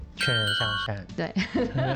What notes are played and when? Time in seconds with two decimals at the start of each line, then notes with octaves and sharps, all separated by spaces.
0.21 F6 G6 G7
0.47 F#6 F#7
0.60 C#6